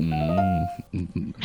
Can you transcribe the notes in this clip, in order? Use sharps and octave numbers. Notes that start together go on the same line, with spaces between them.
F#5
E5
D#5
F5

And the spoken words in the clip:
Hum,